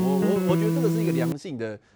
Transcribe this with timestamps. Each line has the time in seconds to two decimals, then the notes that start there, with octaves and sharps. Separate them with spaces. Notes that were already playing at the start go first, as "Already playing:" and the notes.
Already playing: F#3
0.22 G#3
0.36 F#3
0.49 E3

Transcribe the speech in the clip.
我我我觉得这个是一个良性的